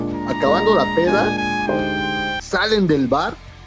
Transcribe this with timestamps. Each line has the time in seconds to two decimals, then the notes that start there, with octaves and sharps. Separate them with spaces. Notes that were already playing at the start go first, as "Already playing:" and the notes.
Already playing: A#2 G#3 D4
0.16 A#5
0.46 A#2 G#3 D4
1.07 A#2 G#3 D4 G#5
1.38 G#5
1.68 D3 G#3 D#4 G4 C5 G5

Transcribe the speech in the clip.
acabando la peda, salen del bar